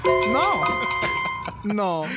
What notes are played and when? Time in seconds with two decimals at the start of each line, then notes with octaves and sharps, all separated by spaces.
0.05 F#4 C5 E5 C6
0.62 F5 D#6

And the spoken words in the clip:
No. No.